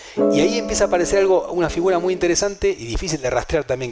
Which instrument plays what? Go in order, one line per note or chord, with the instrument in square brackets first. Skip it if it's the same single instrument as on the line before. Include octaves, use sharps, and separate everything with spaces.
[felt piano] G#3 D4 G#4 B4 C#5 E5